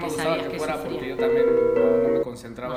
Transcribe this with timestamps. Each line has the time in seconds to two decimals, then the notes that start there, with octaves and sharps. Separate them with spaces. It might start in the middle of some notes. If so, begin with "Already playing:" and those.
0.02 C#4 A#4
0.32 F#4
0.61 C#4
0.90 F#4
1.19 B3 A#4
1.30 A#4
1.38 B4
1.48 E4 G4
1.57 B4
1.76 B3 A#4 C#5
2.06 E4 G4